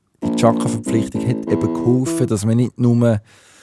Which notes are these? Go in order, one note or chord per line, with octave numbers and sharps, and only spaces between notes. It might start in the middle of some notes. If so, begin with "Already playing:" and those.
A#1
C2
A1
E2
E3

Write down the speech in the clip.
die Chaka-Verpflichtung hat eben geholfen, dass man nicht nur